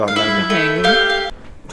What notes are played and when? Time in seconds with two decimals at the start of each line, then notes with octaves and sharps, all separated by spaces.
0.08 F5
0.16 E4 E5
0.50 A3
0.84 G4 F5
1.10 F5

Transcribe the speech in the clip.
las nalgas. Sí.